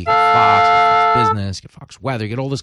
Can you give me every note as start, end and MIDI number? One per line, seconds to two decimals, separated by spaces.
0.07 1.31 69
0.07 1.21 77